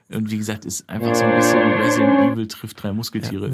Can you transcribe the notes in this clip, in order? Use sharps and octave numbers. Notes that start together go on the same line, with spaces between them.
A#2 D4 C5 C#5
C#4